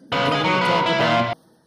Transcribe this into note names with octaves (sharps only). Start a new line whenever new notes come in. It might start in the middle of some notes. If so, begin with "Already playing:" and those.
C#3 B3
G#4 D#5
F#3
F#3 B4
E4
A#2 F4